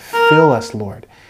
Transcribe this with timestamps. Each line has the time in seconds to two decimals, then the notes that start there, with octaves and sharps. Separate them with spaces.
0.13 A#4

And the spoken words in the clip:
Fill us, Lord.